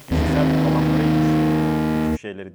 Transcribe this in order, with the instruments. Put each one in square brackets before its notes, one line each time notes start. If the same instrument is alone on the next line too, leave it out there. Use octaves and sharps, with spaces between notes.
[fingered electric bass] D#2 D#3 C4